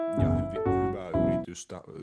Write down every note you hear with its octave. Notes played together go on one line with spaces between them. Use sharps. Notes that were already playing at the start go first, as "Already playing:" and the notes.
Already playing: E4
F#1 E2 C#3
A4
F#1 F#2 F#3 F#4
E1 E2 C#3 F#3 E4